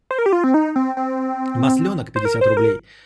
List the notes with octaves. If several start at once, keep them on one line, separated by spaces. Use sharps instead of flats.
C5
A#4
G4
F4
C4
D#4
C4
C4
C5
A#4
C5
A#4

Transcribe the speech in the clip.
Масленок 50 рублей.